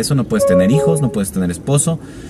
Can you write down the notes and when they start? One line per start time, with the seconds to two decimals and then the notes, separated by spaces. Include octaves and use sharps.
0.39 C#5
0.72 G#4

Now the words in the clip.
eso no puedes tener hijos, no puedes tener esposo.